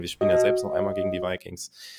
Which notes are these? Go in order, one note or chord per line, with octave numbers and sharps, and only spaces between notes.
F#4 D#5